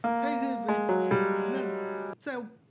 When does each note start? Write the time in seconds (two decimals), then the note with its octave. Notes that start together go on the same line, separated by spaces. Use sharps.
0.04 A#3
0.68 G#3
0.89 F#3
1.11 G3